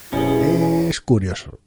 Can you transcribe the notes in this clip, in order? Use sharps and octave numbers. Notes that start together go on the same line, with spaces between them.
E1 B2 C#4 E4 G4 G#4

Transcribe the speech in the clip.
Es curioso.